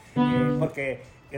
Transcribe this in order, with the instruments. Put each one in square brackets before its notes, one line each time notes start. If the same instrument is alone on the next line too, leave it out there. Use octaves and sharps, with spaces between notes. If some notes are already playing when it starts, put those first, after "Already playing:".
[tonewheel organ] D3 [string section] B3
[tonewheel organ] D3